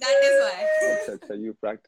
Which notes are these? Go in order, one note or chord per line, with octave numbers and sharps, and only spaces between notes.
C#5
D#5